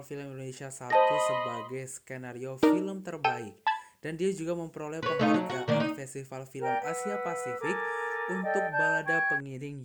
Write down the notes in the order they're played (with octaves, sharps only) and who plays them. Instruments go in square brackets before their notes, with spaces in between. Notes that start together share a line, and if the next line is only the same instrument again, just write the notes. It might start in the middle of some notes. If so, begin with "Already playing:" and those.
[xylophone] C5 A5 A#6 [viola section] D#5 B5 C6
[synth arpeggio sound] D4 D#4 A#4
A4 G5 G6 D#7 E7
A5 B5 G#6
[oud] B4 C#5
A3 D#4 F4
F#3
F#4
D#3 A#3 D4
D#4
[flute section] A#4 D5 G5
B4 F#5 E6
A4 A#4 G#5 D6
A4 D5 D#5 G5
D5 A5 G6
G5 C#6 G#6